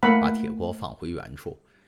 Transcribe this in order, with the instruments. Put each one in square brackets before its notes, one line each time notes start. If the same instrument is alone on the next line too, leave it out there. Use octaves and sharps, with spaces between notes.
[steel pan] A3 A#3 B4 F#5 B5